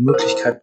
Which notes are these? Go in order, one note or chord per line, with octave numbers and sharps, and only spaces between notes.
A#4
C5
E4